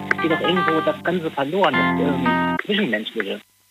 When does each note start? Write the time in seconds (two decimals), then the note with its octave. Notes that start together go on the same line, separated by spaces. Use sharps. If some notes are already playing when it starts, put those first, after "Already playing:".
Already playing: G2 D3 F3
0.18 G4
0.31 F4
0.44 G#4
0.56 G4
1.73 F2 C3 F3 F4
2.26 D#4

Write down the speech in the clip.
geht auch irgendwo das Ganze verloren, das ähm, Zwischenmenschliche.